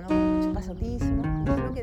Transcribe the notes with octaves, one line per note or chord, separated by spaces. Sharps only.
F#3 D#4
C#3
D#3
C#3 C#4
C3